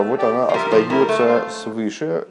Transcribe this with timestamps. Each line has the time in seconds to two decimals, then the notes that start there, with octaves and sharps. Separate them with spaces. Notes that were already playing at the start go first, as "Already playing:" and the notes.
Already playing: A3
0.18 G4 D5 G5
0.49 F3
0.54 G3 F4 A#4 E5
0.71 F3
0.90 G3 A3 E4 A#4
1.09 A3
1.26 F4 C5 F5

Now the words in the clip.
вот она остается свыше